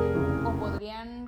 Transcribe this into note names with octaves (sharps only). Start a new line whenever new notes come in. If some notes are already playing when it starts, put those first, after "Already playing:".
Already playing: F1 G#4 A#4
E2 C#3 E3